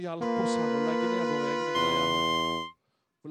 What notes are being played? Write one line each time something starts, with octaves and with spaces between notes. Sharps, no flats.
A#3 F4 B4
E2 C6